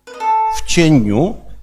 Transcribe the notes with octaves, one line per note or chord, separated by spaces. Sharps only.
B4
D#5
A4